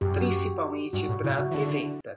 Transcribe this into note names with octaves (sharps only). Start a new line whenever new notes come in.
F#2 G4
F#4
G4
G2 F#4
A2
C#3 E4
F#4
E3
D3 D4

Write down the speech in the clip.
principalmente para TV, para